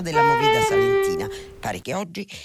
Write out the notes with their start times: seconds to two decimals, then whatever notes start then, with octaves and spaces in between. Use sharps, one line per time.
0.14 A#4
0.43 A4
0.72 G4